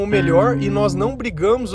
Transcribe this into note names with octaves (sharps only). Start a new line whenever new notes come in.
C#3 C4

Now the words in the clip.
o melhor e nós não brigamos